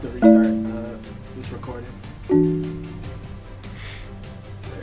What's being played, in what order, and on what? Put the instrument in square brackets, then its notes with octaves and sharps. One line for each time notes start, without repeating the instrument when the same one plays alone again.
[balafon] A3 E4 D5
E3 D4 F#4